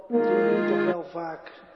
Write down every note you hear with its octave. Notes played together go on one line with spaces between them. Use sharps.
D#3 G#3 A#3 F4 G#4